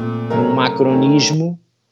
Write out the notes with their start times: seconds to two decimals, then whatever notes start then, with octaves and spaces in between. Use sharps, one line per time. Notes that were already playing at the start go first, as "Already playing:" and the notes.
Already playing: A#2 A3 C4
0.30 C3 F#3 A3 C#4 A#4
0.89 D#3 A3 C#4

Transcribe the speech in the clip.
num macronismo,